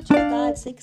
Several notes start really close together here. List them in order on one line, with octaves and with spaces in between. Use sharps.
D4 D5 F5